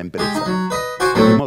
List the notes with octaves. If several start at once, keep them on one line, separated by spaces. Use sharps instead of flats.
G#3 G4
D#4
F#3
B4 D#5
F#4 C5 G#5 C6 D6
A2 F#3 A3 C4